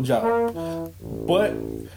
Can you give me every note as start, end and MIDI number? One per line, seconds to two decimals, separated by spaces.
0.22 0.46 58
0.55 0.85 52
1.02 1.87 33